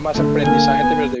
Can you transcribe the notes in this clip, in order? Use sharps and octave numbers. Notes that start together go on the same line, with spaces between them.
D3 A3
D3 A#3 G#5
B3